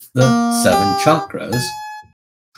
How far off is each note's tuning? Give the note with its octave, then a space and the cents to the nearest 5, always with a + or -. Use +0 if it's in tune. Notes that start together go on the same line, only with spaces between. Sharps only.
A#3 +15
G4 +20
G#5 +40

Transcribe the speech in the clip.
the seven chakras,